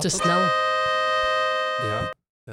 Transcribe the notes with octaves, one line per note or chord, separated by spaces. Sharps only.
C5 D#5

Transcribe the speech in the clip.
te dat? snel. Ja.